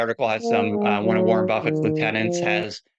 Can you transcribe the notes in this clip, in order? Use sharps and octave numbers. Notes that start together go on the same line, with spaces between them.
A#3
G#3
F#3
D#3
F3